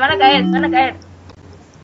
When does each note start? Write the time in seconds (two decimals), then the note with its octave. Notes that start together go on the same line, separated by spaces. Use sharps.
0.11 G4
0.22 D4
0.33 F#3
0.44 E4